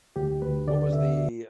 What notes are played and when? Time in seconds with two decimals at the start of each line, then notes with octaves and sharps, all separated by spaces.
0.16 D2 G4
0.42 D2 B4
0.67 D3 D5
0.93 D3 E5